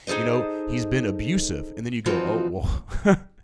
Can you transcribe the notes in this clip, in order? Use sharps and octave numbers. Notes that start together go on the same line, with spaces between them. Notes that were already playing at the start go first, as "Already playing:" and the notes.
D#4 G#4 A4 C5 D#5
E3 F3 C4 D#4 F4 F#4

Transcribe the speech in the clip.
you know, he's been abusive. And then you go, oh, well,